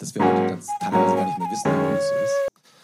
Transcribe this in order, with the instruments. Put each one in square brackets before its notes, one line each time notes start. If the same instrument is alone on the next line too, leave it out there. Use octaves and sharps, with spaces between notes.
[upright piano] G#2 F#3 A#3 C#4 F#4 [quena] G#5 A#5
[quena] G#5
G#5
[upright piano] G#2 F#3 A#3 C#4 F#4 [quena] A#5
[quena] G#5
A#5
G#5
[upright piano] F#2 D#3 G#3 C#4 [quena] C#5